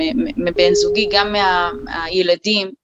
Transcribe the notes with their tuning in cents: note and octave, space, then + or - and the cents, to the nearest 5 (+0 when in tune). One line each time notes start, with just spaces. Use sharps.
G#4 -10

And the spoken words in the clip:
מבן זוגי, גם מהילדים,